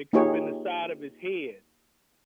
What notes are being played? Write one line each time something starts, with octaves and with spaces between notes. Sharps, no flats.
A#3 D#4 F4 G4 G#4 C#5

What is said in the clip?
It could have been the side of his head.